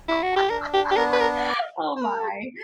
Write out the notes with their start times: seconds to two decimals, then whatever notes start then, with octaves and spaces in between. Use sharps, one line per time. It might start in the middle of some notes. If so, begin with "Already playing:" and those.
0.08 E4
0.23 F#4
0.36 G4
0.50 D4 A#4
0.74 G4
0.91 G4
0.96 B3 A#4
1.13 B4
1.20 A#4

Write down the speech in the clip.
oh my.